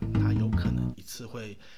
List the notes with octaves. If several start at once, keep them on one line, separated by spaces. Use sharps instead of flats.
A1
G#1
A2
F2
B1